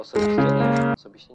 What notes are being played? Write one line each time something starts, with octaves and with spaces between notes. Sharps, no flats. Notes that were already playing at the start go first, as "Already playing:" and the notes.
G#3
C#3
A#3